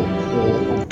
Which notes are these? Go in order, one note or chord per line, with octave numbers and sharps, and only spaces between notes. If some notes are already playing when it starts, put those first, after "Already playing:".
Already playing: F#2 E3 G3 E4 G4
F#2 C#3 G3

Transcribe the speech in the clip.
och, och